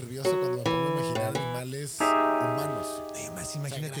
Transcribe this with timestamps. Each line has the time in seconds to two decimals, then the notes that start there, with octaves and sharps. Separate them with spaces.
0.25 F#3
0.66 E3
1.15 A2
1.35 E3
2.00 D#4 G4 G#4 C#5 E5